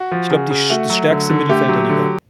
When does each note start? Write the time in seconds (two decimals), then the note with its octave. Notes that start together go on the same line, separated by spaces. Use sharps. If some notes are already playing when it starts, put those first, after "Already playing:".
Already playing: F#4
0.11 F3
0.31 C#3
0.50 C#3
0.70 A3 F#4
0.90 F#3
1.10 D3
1.29 D3
1.49 A3 G4
1.69 F#3
1.89 D3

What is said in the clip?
ich glaube, das stärkste Mittelfeld der Liga.